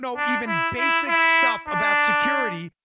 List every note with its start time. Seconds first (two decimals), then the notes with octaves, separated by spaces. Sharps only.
0.16 D4
0.47 E4
0.78 E4
1.09 E4
1.68 D4